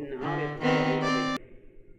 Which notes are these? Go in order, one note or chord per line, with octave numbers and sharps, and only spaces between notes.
D3
D#3 B3 C4
C4 D5